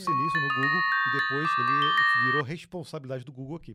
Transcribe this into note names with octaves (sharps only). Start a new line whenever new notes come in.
C#6
A6
D#6
A#6
G6
A6
D6
D6
G7
A#6